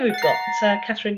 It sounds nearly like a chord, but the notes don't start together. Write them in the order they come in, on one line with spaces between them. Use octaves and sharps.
F#5 A6 C7 A#5